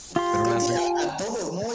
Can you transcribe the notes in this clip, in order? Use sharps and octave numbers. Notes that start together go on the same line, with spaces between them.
F4 G4 C6